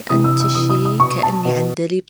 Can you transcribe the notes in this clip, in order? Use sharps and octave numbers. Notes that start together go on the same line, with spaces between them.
C3 E3 D#6
E6
E6
C3 E3 D#6
D#6
D#6
B2 C#6
A5
B2